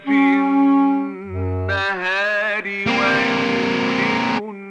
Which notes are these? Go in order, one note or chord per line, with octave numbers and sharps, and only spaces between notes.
C#4
F#2
A#3 C4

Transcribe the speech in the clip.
في النهار ويولج